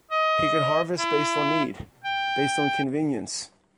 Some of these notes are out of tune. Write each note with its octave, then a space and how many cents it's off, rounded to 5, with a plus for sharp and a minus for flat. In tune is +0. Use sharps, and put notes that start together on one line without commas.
D#5 +20
E4 +35
G5 +10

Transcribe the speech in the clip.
He could harvest based on need, based on convenience,